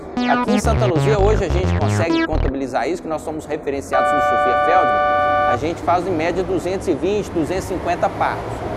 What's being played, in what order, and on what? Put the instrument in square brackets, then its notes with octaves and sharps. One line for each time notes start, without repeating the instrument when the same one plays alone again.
[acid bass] B3
G#3
D2
B2
C#3
G#1
C#2
F2
G#2
E4
D#1
[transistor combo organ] D5 F#5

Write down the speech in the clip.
Aqui em Santa Luzia, hoje a gente consegue contabilizar isso, que nós somos referenciados no Sofia Feldman, a gente faz em média 220, 250 partos.